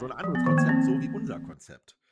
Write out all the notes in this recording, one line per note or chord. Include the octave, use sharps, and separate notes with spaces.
F3
B3
D#3
A#3
C4